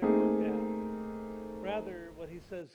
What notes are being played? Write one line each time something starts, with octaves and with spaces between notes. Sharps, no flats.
A3 A#3 C4 D#4 G#4